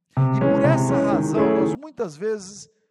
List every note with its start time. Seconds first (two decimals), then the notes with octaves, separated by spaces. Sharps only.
0.17 C3
0.41 E3 G#3 C#4
0.64 C3
0.88 E3 G#3 C#4
1.12 D#3
1.36 A3 C#4 E4 G#4
1.60 D#3